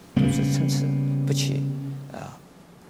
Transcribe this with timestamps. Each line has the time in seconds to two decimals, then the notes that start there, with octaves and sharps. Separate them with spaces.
0.16 C#3 G3 A#3 B3